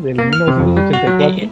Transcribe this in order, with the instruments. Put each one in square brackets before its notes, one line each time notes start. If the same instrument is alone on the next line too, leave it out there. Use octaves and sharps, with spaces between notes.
[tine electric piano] A#3
F6
C3
F2
G3
F#4
F#3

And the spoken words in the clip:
Del 1984.